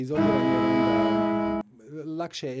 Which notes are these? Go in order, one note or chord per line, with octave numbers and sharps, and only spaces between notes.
G#3 E4